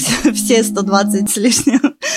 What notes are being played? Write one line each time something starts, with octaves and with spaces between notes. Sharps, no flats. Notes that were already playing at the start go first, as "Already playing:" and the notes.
Already playing: C4
G#3
E4
G#3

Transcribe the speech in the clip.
все 120 с лишним